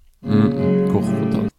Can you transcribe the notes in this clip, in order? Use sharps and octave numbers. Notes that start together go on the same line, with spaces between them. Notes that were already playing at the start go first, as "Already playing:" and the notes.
A#2 C#3
C#3 F#3 G#3
A2 C#3 G3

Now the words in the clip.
Mm, kort fortalt.